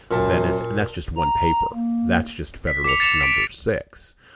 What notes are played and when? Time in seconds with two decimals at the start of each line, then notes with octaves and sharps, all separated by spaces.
0.11 F#2 A#2 A5
1.17 A#5
1.74 A#3
2.67 B6
2.84 D6 B6 C#7 F7
3.00 A6 C#7 E7 F7
3.20 B6 D7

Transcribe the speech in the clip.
Venice, and that's just one paper. That's just Federalist number six.